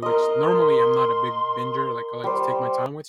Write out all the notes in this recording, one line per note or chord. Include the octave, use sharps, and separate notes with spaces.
A#4 D#5 C6
G3 C5